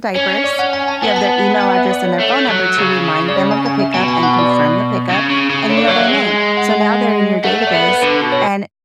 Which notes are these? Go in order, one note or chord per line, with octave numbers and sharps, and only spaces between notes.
C#4 C#5
D5
F#5
G#5
A5
B3 G#5
A5
A5
G#5
E5
D5
C#5
A3
F#3
C#3
D5
C#5
G#5
G#5
E5
B2 G#5
G#5
F#5
D5
C#3
C#3
C#3
D3 C#5
D5
F#3 C#5
E5
G#3
G#5
G#5
F#5
F#5
G#5
F#5
A3 F#5
F#5
D5
B3 E5
B4
D3 B4
B2
C#5